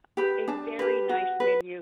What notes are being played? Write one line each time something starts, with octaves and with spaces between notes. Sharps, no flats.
G4 B4
D4 A5
G4 B4
F#4
B4